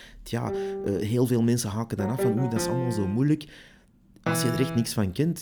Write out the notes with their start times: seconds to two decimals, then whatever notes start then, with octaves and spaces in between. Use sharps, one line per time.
0.47 G3
1.99 F#3
2.18 G3
2.37 F#3
2.56 F3
4.26 E3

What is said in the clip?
Tja, uh, heel veel mensen haken dan af van oei, dat is allemaal zo moeilijk als je er echt niks van kent,